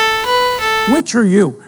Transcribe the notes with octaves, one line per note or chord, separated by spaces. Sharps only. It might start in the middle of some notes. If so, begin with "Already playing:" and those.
Already playing: A4
B4
A4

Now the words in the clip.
Which are you?